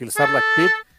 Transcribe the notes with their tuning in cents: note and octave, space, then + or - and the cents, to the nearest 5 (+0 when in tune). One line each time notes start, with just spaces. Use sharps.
A4 -5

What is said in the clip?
y el Sarlacc Pit,